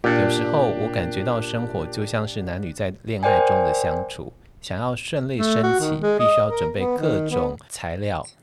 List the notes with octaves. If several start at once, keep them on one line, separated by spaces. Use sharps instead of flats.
A#2 D4 G4
A#4 C5 D5 G5 G#5
A3
F#4
D#3
G#3
D#5
A#4
B3
D#3
B3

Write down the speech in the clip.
：“有时候我感觉到生活就像是男女在恋爱中的相处，想要顺利升起，必须要准备各种材料，